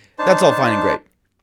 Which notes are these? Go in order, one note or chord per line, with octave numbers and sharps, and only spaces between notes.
D4 D#4 C5 A5